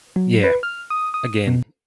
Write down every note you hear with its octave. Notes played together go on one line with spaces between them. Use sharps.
F#3
B4
F6
D#6
D#6
B2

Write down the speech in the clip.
Yeah. Again,